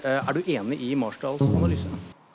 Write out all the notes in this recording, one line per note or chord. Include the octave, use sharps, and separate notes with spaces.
C#3
G#2
F2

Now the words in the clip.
Eh, er du enig i Marsdals analyse?